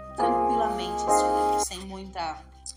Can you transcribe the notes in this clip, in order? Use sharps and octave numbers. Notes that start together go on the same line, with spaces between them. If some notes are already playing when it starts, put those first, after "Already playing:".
Already playing: D#5
F3 A#3 G#4
C4 D#4 G#4 F5